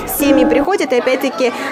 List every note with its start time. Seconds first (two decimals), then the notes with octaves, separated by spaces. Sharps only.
0.20 D#4
0.23 C#5
0.26 D4